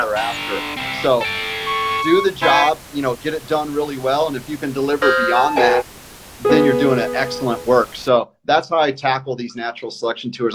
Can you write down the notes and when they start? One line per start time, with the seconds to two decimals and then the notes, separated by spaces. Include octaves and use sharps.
0.17 D3 A#5
0.77 C4 E4
1.21 A4 G5
1.67 C#6
2.42 B3 E4 C5 G#5
5.02 C5 D#6 F6 G6 G#6 A#6
5.36 A5
5.56 F#4 A#4 B4 D#5 G5 G#5
6.45 B3 G#4